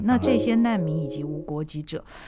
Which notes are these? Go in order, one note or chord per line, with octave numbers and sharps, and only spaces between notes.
D#4 F4 G#4 C5 C#5